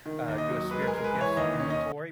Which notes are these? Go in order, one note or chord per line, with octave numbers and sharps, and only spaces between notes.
D#3
D#2
D#5
F#3
G#3 B4
A#4
G#4
G#3 A#4
B4
E3
C#5
D#2 D#5
C#4
D#5